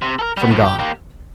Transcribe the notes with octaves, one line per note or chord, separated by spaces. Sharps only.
C3
A4 A#4
G3 B3
A2 F3
G4
A#3 G4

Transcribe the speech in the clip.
from God.